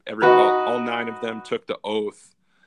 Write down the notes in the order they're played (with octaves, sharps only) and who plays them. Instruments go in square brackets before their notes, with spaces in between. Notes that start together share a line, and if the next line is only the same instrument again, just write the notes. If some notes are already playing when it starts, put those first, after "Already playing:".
[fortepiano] D#4 F#4 B4